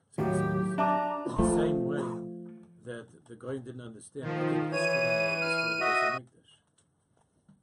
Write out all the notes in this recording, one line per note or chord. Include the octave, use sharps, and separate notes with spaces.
D#2 A2 D#3 F#3 G4
D4 E5 A5 A#5 D6
F3 A3
D#3 F3
E3 C#5 D#7
F6
F#4 D#5 E5